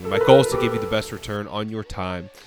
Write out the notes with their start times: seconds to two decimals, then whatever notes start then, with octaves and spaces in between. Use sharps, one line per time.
0.05 A4
0.13 A#4
0.21 B4
0.29 A#4
0.41 A4
0.52 G4
0.63 A4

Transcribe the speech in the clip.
And my goal is to give you the best return on your time